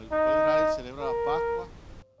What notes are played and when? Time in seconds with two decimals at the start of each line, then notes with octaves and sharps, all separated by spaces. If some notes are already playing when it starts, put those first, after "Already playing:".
0.12 D#4
1.00 A#4